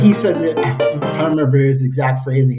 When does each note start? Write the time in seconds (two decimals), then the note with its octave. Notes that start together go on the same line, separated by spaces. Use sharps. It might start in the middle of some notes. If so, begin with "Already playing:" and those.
Already playing: A#2 A3 D#4 G4
0.12 A#3
0.34 D4
0.57 F4 A4
0.80 A#4 D5
1.02 C3 D#3 G3 A4 C5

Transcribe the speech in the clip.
He says it, I'm trying to remember his exact phrasing.